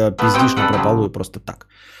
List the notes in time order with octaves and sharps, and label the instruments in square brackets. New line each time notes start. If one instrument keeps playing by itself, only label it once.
[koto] A3 B3 B4
C4 F#4 G4 C#5 D#5 G5
C#3 G3 A4 B4 F#5
C#3 F3 F#3 G4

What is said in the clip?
пиздишь на прополу и просто так.